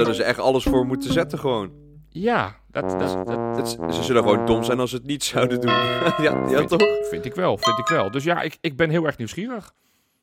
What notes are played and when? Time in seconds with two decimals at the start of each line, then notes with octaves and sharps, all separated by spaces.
0.05 C4 A#4 D5
0.66 C4 C#4
1.10 D3 C4
2.82 F#2
3.26 A#2
3.79 E2
4.20 A#2
5.33 B2
5.68 F4 D#5 E5
6.27 C2
6.80 G#4 E5 E7
7.63 E5 C6 D#6
7.87 D#6 G#6 D7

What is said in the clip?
zullen ze echt alles voor moeten zetten gewoon. Ja, dat, Dat dat, is- dat, Het, ze zullen gewoon dom zijn als ze het niet zouden doen. ja, ja Vind toch? Vind ik wel, vind ik wel. Dus ja, ik, ik ben heel erg nieuwsgierig.